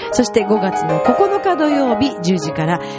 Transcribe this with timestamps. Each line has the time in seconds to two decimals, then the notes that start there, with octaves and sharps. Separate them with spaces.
0.39 F#5 G#5
0.56 F#5 G#5
0.72 F#5 G#5
0.89 C5 D5
1.05 D#5 F5
1.70 E5 F#5
1.87 F#5 G#5